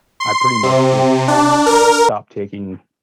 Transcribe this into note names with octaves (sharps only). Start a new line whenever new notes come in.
C6
C3
D4
A#4